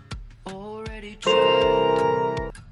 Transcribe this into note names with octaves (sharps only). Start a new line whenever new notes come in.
C2 E3 A4 A#4 C5 A#5 F7